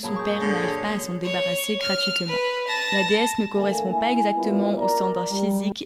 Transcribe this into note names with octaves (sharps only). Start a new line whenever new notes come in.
F#2 A#2 G#4 C#5 A5 B5
C#6 G6
D3
C#5 G#6
C#5
F6
B4
A5 A#6
D3 E3 A3 A#3 G#5
E4 G#5
F#3 G3 A#3 B3 E4 F4
A#4 D5 A#5
G3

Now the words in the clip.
son père n'arrive pas à s'en débarrasser gratuitement. La déesse ne correspond pas exactement au standard physique